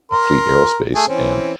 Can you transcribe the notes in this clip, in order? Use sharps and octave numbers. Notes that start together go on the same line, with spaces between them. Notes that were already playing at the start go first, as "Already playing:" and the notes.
A#4 C6
A3 G#4
E3 C4 C#4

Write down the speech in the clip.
Fleet Aerospace and